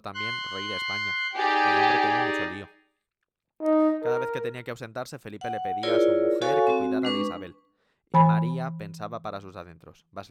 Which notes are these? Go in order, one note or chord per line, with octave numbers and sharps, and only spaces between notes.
C6 F#6
D#4 G4 G#4 D5 G#5
D#4
A#4
F#5
E4 F4 G#4 A#4 C#5 D5
F#4 A4 C#5 F5 G#5 C#6
C4 F#4
G#3 D4 B4 C#6
E3 G#5 B5